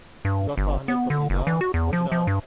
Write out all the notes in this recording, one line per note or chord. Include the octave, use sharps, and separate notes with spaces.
G2
G1
B3
D3
F#1
E3
F#4
E2
F3
F3
G2